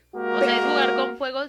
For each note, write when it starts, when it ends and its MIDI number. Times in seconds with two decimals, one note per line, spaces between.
0.15 1.15 56
0.15 1.15 58
0.15 1.15 66
0.15 1.15 67
0.15 1.15 70